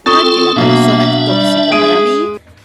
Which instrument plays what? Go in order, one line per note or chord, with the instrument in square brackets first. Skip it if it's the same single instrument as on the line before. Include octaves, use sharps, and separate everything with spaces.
[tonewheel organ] C4 F4 A4 [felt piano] C#6 D#6 A6
[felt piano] B2 F#3 [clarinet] A#3 [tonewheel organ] D4 E5
[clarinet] G3
[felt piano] G#3 D7 D#7 [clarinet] G#4